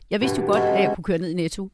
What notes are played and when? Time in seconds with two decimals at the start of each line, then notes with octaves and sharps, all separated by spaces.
0.21 B2 D3 E3 G4
0.53 G#3 C4 C#4 E4 A4 F#5